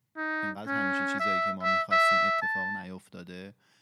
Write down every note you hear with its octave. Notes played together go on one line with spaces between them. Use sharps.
D#4
C#4
E5
E5
E5
A5